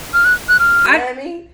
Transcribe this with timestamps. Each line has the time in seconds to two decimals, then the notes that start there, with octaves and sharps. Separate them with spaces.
0.14 F6
0.25 F#6
0.49 F#6
0.59 F6